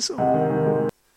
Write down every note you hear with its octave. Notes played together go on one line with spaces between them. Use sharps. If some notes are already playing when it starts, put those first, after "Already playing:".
C3 D#5 F#5
D#3
D#3
G#3